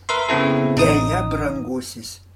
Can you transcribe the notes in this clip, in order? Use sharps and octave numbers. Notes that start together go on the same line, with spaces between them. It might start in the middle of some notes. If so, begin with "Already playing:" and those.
A#4 B4 E5 C6
C#3 B3 C4 E4 A4
A1 D#4 D#6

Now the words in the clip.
Deja, brangusis,